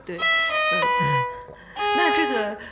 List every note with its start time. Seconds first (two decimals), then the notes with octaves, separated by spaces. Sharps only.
0.19 E5
0.51 D#5
0.82 B4
1.77 G#4